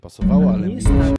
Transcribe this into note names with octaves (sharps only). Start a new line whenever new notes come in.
F#3
C#3